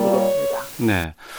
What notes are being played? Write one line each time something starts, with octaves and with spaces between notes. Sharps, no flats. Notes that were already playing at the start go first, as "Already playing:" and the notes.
Already playing: A#2 G3 A#3
C#5